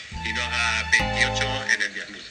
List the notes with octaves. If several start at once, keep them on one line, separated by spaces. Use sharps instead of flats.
D#2 E3 A5
A1 A2 G#3 C4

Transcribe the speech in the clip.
y no haga 28 en el 10.000.